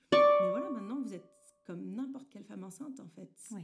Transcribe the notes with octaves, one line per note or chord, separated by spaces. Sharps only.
D5 C#6